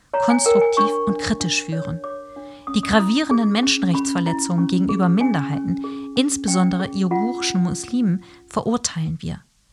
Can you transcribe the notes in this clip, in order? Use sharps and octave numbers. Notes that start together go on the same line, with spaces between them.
C#5 A#5
G#5
A#4 G5
G#5
D4 C#6
D4
D4
C#5
C#5 D6
D4
C#4 D#6
D#6
E4 D#6
G#4
C#4
C#4 B5
E4
C#4
G#4
C#4 G#5
C#4
G#4
C#4
C#4 G5
G#4
F4 F#5